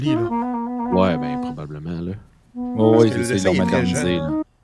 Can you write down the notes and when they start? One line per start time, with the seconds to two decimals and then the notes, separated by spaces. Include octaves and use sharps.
0.04 D#4
0.16 F4
0.29 A#3
0.41 B3
0.53 A#3
0.66 B3
0.79 A#3
0.85 B3
0.92 A#3
1.03 B3
2.54 B3
2.79 D#4
3.03 C#4
3.53 A#3
3.78 B3
4.03 C#4
4.28 D#4